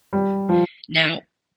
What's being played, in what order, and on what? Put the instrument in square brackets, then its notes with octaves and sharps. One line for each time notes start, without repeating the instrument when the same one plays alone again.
[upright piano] G3
F3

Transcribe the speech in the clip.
Now,